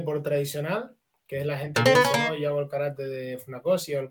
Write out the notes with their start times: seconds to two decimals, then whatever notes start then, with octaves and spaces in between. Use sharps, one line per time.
1.76 A#2
1.86 C4
1.95 B3
2.05 C#4
2.14 A#3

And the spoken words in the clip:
por tradicional, que es la gente que dice, no, yo hago el karate de Funakoshi o el